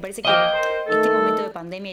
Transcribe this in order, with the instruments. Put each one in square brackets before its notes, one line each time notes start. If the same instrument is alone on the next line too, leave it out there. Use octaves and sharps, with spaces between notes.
[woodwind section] F3 A#3 [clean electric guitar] D#5 G5
[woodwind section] A#4 C5
D#3 A3 A4